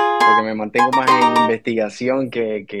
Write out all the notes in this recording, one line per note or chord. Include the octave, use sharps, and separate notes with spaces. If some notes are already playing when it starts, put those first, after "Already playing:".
Already playing: F4 G#4
G#5 C6
G#5 C6
A#5 D6
D#4 G4 C5 D#5 C6 D#6
A#5 D6
A#5 D6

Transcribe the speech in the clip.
porque me mantengo más en investigación que,